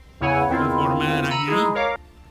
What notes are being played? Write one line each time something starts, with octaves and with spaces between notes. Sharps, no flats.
E2 C#3 E4 C#5 F#5 G#5
E2 D#3 C4 E4 F4
A#5 B5 E6 C#7 D#7
G#3 D#4 E4 G#4
A#4 C#5 F5 A#5 D6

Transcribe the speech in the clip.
con forma de araña ahí.